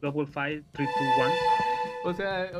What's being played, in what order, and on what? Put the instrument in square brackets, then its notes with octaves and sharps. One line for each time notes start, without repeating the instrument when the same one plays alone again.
[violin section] B4 A5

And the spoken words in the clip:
double five three two one. O sea,